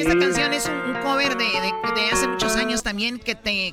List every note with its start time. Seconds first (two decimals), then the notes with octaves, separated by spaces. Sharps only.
0.06 F3
0.35 A#3
0.65 F3
0.95 A#3
1.24 F#3
1.54 A4
1.83 A#3
2.12 F#3
2.42 A3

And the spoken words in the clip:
esta canción es un, un cover de, de, de hace muchos años también que te